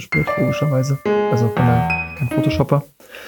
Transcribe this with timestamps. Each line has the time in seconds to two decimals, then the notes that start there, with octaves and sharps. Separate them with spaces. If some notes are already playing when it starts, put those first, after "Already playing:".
0.12 C7
0.27 D5
1.05 G#3
1.57 E2
1.90 D#7
2.31 D#4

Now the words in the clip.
spielt, logischerweise. Also ich bin da kein Photoshopper.